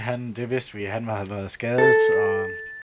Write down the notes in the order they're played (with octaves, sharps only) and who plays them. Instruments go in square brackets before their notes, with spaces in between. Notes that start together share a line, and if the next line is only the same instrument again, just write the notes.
[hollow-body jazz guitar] A4 [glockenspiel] A6